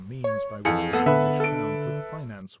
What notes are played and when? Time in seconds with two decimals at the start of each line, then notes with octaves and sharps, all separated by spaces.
0.24 C#5
0.65 F2 E3 G#4 C#7
0.93 B3 A4 D#6 E6 C7
1.06 D3 B4 E5
1.40 A4 D7